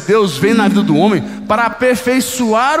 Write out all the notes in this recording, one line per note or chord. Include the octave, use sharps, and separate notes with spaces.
C#4
G#3 C4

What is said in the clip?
Deus vem na vida do homem para aperfeiçoar